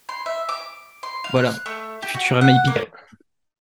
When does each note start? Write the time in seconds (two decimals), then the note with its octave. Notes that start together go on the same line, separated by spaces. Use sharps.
0.09 C6
0.26 E5
0.49 D6
1.03 C6
1.24 F5
1.36 F#6
1.66 A3
2.02 G4
2.14 F#4
2.41 F#5
2.67 A#3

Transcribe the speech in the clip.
Voilà, futur MIP.